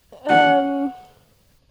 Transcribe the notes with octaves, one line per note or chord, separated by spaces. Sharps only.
F#5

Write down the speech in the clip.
Ähm,